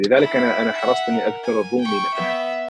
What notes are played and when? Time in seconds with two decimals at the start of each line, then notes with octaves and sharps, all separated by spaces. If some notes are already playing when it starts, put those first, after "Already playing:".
0.16 E4 B5
0.76 E5 F#5
1.12 A#4
1.44 G#5
1.81 G5 C#6
2.14 B3 E5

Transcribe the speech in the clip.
لذلك أنا أنا حرصت إني أذكر الرومي مثلا